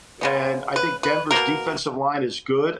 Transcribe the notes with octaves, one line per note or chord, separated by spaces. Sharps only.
C#3 G#3 B3
B4
B4
F#3 A#3 A#4
B2